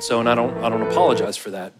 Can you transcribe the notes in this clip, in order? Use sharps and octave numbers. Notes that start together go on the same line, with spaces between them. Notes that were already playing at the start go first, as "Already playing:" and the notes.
Already playing: A#4
A2
A#1
E3
A3
A2 A4
A#1 B4
A#4
E3